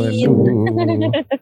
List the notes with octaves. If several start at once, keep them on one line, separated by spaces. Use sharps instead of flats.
C3 G3 A#3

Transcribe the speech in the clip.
Waduh.